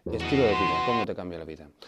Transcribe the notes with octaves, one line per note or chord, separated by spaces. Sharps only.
E2
F#4 D#5
C6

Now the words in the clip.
Estilo de vida, ¿cómo te cambia la vida?